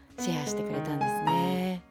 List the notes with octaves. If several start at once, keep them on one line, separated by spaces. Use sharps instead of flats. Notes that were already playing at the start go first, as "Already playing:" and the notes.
B3
G#3
D#3
G#3 G#5
C#3 A#5